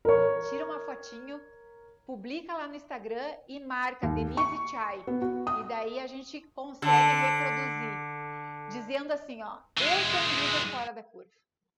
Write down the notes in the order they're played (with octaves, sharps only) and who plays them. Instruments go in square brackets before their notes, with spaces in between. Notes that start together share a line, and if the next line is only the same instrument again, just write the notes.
[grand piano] A#4 C#5
[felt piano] D#2
C#6
B3
F#4
D#6
[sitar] D3 [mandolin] A4
[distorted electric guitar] E3 G#3